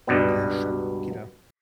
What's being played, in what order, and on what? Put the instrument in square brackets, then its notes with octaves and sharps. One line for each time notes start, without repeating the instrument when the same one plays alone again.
[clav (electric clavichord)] C#2 G2 B2 G3 B3